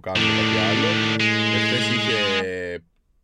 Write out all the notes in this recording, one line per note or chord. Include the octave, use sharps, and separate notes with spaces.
A2 D#3 D4
G#3